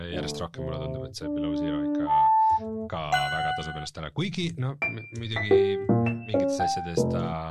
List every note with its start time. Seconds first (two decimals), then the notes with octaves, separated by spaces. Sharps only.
0.10 D2
0.56 C3
1.22 D4
2.07 A5
2.59 A3
3.12 F#5 F#6 F#7
4.82 D7
5.36 B6
5.51 G4
5.89 A#2
6.06 E7
6.34 C#4
6.60 G5
6.97 F1